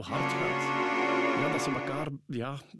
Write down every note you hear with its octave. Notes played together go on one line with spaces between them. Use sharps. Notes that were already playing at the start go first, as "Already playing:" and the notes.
C#3 A#3 D4 F4 F#4 C#5